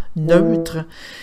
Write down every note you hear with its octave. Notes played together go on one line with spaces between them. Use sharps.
E3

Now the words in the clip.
neutre